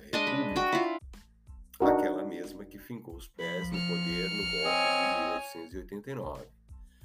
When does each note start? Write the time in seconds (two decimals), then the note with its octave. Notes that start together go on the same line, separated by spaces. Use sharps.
0.13 G#3 D4 D#5
0.27 B4
0.56 F#4 G5
0.72 E4 F4
1.80 D4 D#4 F#4 A#4
3.40 F3 B5
3.74 F6 C#7
4.65 C4 C#5 D#5 G#5